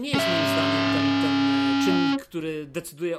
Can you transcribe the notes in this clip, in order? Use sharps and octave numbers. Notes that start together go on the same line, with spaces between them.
C#4 E5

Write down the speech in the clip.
nie jest moim zdaniem ten, ten e, czynnik, tak. który decyduje